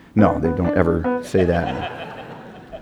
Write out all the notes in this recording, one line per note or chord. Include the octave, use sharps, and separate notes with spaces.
B3
D4
B3
D4
D4
B3